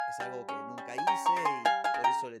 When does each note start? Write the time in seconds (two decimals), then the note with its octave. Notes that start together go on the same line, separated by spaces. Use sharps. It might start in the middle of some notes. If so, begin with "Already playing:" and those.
Already playing: F5 G#5
0.20 G3
0.49 C#4
0.78 G3
0.98 G#5
1.07 C#4 G5 A#5
1.26 A#5 C#6
1.36 C#3
1.45 G#5 C6
1.65 G3 F5 G#5
1.84 F5 G#5
1.94 C#3
2.04 G5 A#5